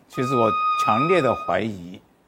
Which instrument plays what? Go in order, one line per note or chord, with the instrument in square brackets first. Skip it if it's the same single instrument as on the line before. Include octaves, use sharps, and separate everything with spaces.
[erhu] D#6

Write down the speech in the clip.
其实我强烈的怀疑，